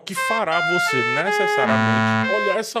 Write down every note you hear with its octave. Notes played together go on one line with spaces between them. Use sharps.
C5
F5
A4
G#4
A2
C5